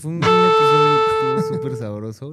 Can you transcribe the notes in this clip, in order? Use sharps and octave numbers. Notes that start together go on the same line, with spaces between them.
A4